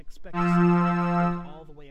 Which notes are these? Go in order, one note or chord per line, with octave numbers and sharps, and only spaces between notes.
F3 E6